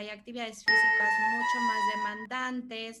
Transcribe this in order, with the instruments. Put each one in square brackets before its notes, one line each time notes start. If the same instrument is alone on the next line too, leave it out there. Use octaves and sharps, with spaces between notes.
[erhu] A4 [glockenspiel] A#6
[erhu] A5
B5